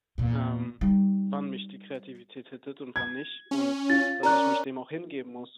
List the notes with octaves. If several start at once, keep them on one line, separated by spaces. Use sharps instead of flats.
E2 A#2
G3 D#4
G#6
C#4
F4 A6
C#4 A#4 D5 A#5 F#6